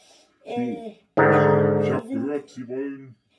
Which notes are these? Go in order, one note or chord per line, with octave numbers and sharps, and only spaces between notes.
G#2 D3 D#3 D#4